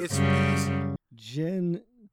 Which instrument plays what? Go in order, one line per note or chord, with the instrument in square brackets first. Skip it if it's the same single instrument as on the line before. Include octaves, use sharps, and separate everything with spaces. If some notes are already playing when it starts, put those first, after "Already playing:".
[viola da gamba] F#2 C#3 G3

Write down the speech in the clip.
It's, it's Jen,